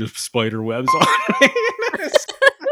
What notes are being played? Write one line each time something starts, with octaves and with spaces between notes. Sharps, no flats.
C6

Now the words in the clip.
of spider webs on me.